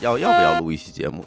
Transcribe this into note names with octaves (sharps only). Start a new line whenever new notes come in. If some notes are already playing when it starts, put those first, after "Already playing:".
F4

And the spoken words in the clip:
要要不要录一期节目？